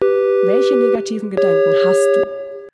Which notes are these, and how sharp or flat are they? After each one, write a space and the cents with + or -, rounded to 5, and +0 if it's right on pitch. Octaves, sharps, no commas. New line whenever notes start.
G4 +0 B4 +0
G4 +40 C#5 +0